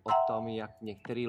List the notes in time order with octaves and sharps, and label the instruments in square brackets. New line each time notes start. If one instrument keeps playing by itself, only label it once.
[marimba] E5 F#5 G5 A#5 C6 E6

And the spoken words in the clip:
o tom, jak některý